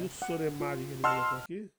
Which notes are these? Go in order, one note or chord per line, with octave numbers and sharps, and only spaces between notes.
F#5
F4
D#5 F#5 A5 C6 E6 F6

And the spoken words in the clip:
E o Soremade que ele colocou aqui?